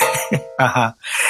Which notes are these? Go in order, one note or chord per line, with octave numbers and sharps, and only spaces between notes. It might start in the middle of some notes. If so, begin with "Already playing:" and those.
A#4 C5 D#5 E5 A5 A#5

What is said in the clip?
Ajá.